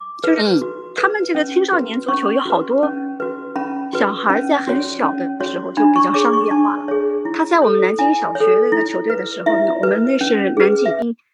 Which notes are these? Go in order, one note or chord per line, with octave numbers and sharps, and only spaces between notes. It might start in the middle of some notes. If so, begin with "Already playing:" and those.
Already playing: D6
B4
F#4
B4
C#4
F#4 B4
C#4 C#6
F#4 B4
C#4
F#4 B4
C#4 B5
F#4 B4
C#4
F#4 C#5
C#4
F#4 C#5
D4 B5
C#6
G#4 C#5 D6
C#6
D4 A5
G#4 C#5
E4
A4 C#5
E4 G#5
C#5
A4
E4
B4
E4 E5
B4
C#4
G#4 B4
E5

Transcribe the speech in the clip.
就是他们这个青少年足球有好多小孩在很小的时候就比较商业化了。他在我们南京小学那个球队的时候呢，我们那是南京。